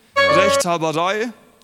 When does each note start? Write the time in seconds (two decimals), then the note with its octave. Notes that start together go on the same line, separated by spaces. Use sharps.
0.16 F#2 C#5
0.27 D5
0.38 C#4 C#5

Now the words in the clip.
Rechthaberei,